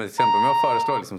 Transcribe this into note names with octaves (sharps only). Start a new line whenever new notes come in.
A#5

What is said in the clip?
ett exempel. Om jag föreslår liksom